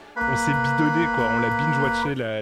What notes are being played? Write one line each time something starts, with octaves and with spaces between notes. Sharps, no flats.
A#3 B4 B5